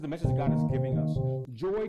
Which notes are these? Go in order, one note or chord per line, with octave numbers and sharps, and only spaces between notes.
C3
D#3 A#3
C3
D#3 A#3
C3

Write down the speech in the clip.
the message God is giving us. Joy